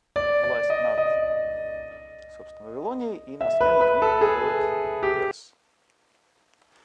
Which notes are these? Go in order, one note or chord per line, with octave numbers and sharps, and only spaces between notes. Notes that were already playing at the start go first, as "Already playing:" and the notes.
D5
D5
D#5
D#5
E5
B4
B4
A4
G#4
G4